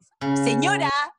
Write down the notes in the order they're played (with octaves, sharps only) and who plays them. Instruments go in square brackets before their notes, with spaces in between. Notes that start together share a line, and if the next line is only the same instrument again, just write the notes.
[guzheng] C#3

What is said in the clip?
señora,